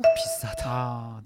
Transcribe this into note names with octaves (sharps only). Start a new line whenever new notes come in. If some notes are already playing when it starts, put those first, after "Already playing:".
E5